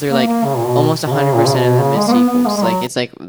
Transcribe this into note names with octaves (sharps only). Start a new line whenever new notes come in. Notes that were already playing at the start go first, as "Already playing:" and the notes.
A#3
A#3
C#3
A#2
B2
B2
C#3
A#2
C#3
B2
C#3
G#3
A#3
B3
B3
G#3
G#3
F#3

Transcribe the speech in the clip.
they're like. Almost 100% of them is sequels. Like, it's like